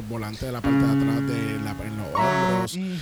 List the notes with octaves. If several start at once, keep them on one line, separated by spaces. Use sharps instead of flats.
C#3
F#3 E5 A#5 C#6